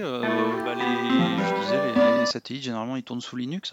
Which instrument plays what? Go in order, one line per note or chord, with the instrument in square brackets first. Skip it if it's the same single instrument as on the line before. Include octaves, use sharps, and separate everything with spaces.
[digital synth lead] A3 [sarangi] E4
[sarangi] G4
[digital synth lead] B3
C4
F3
[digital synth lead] G3 [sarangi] B4
[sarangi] D5
[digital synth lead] B3 [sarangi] D5